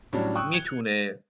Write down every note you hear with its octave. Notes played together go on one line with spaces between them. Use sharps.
A2 F#3 G3 C#4 D4
G5 C#6 D#6 E6 F#6
G#6 C#7 F7 G7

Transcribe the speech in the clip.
می‌تونه